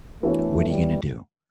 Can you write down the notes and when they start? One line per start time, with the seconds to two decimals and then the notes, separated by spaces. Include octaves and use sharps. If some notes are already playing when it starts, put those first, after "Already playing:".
0.23 E3 A3 B3 D4 F#4 C#5
0.68 G3